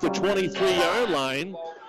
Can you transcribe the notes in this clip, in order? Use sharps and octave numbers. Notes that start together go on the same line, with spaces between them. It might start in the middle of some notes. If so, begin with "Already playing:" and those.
F#3 G3 C#4 F4
G6 F7 F#7
C4 F#4 C#5 E5
C#5 D5 G5 C6 F#6